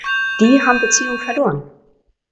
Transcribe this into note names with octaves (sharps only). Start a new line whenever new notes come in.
C#6 G6 F7
A6 D#7
D#7
D#7